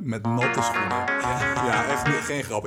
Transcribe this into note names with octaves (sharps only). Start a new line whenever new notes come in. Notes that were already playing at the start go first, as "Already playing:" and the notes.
A#2
F#3 A#3 F4
A#2
F#3 A#3 F4
B2
G#3 C#4
B2
G#3 C#4
B2
A#3 D#4
B2
A#3 D#4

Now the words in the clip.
met natte schoenen. Ja. Ja, echt niet, geen grap.